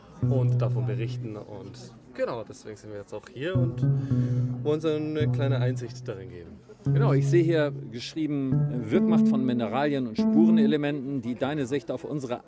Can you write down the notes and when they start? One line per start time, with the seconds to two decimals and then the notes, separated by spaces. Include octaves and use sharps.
0.23 B2
3.55 B2
3.82 C#3
4.11 B2
5.20 B2
6.86 C#3
8.52 D3
8.95 A3
10.18 A3